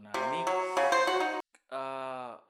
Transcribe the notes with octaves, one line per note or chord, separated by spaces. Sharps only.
C3
F#3
C#3
C5
F#4
D#4